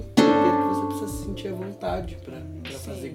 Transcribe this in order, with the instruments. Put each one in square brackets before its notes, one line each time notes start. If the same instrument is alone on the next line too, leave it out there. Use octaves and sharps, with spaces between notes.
[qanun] C#4 D4 A4 C5